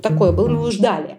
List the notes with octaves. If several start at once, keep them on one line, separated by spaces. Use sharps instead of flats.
D#3
F2
D#3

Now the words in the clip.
такое было, мы его ждали.